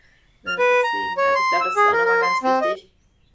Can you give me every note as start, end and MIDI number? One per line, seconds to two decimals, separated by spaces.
0.47 0.54 89
0.59 0.81 71
0.84 1.13 82
1.17 1.34 73
1.35 1.60 84
1.61 1.73 88
1.76 1.91 68
1.93 2.04 70
2.05 2.21 70
2.22 2.38 84
2.43 2.59 60
2.61 2.71 75